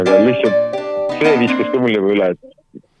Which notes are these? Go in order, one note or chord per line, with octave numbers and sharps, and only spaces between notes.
C#4 D4 G4 D5 G#5
A#2 D5
D4 G4
B3 D#4
B3 C#4 D4 D#5 F#5 A5
A#3 C4 D4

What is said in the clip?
aga lihtsalt see viskas ka mulle üle, et